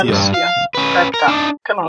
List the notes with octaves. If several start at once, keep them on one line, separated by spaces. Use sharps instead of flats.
C2 G2
F5
C#4 B4
A#4
D4 D#4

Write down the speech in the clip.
Anna Lucia. Ja. Die bleibt da. Genau.